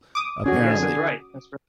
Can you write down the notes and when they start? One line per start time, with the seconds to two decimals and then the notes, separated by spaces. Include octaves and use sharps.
0.15 D6 D#6
0.46 D3 C#4 F#4 G#4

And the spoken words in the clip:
Yes, Apparently, that's right. That's right.